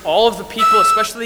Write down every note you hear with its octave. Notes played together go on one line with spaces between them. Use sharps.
E6